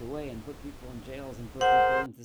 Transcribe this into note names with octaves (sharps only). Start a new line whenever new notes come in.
G#4 A#4 C5 F#5